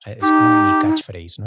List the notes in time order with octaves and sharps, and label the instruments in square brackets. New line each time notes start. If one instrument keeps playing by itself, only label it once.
[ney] D#4 [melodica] G4